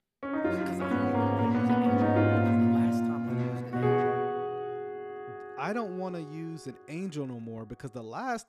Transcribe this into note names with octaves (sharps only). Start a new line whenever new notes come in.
C#4
D#4
F#2 F4
C#4
G#2 B3
A#3
A#2 A#3
B3
B3
G#2 C#4
D#4
F4
A#2
B2
B2 F#4
G#4
F#4